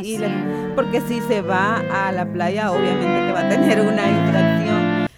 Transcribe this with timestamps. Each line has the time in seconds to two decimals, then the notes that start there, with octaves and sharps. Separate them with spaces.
0.13 D3 F#3 A#3 D4 F4
0.45 A4
0.78 D#3 G3 A#3 A#4
1.10 A#4
1.42 A2 E3 G3 B3 B4
1.74 C5
2.07 A2 E3 G#3
2.71 D3 G3 B3 G#4
3.03 F4
3.36 D3 G3 C4 E4
4.01 A2 E3 A3 C#4 F4
4.33 E4
4.65 A2 F3 A3 D4 F4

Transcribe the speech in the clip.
y la- 100. porque si se va a la playa, obviamente que va a tener una infracción.